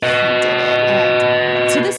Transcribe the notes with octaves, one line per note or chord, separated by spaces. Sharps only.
B4 D#5